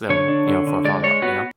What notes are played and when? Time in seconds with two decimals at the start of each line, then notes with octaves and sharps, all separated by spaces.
0.09 D3 C#5
0.28 D4
0.47 D3
0.67 D3
0.85 G#3 D5
1.03 G#3 C#5
1.22 B3 F#4